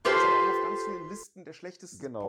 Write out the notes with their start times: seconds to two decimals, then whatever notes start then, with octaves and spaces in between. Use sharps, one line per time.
0.05 F4 G4 A4 B4 C5 G5